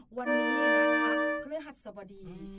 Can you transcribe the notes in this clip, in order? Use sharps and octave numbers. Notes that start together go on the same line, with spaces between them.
A#3 D#4 D5